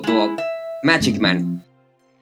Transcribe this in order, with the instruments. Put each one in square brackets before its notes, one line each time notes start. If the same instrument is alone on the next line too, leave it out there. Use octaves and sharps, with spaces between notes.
[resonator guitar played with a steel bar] G#3 E4
E5
[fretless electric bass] G2 G#3
F3 C4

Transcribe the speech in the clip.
tuo Magic Man.